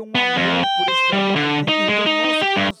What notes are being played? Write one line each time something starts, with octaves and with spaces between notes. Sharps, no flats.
B3
F2
G5
C5
G3
D3
D#4
G#3
D#4
D#4
G4
G2